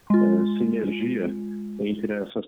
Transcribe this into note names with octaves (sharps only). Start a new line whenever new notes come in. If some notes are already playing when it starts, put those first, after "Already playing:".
G#3 F4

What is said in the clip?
é, sinergia entre essas